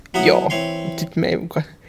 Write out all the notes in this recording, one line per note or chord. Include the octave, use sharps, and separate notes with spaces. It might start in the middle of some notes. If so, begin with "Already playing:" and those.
F#3 B3 E4 F#5 D#6
E3 C4 C#5 C6